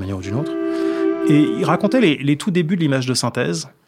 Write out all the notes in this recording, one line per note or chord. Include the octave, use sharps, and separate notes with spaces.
E4 G4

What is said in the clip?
manière ou d'une autre. Et il racontait les, les tout débuts de l'image de synthèse.